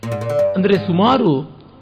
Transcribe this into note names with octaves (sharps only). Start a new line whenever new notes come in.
A#2
G#2
A#2
D3
G2
G#2